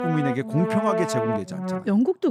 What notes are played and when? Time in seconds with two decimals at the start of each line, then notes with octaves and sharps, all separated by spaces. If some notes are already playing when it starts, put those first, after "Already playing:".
Already playing: B3
0.40 A3
1.45 F#3